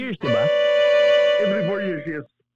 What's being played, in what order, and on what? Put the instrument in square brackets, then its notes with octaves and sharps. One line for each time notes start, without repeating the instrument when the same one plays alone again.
[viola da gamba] B4 C#5 D5